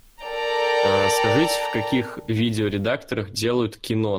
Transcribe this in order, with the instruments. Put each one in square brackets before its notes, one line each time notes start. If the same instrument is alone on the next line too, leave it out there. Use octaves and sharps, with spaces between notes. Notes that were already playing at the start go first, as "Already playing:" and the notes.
[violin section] A4 A#4 D5 G5 A#5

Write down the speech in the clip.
А, скажите, в каких видеоредакторах делают кино?